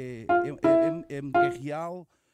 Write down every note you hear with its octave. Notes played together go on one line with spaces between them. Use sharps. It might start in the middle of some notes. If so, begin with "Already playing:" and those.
F4
E4
F4